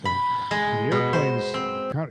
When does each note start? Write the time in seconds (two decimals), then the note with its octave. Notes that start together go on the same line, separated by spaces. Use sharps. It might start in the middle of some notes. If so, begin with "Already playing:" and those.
0.05 B5
0.51 G#3
0.92 B2
1.13 C5
1.54 C4